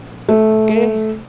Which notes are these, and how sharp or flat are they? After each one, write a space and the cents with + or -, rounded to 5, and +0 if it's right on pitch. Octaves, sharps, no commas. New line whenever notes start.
A3 -15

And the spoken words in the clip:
Ok.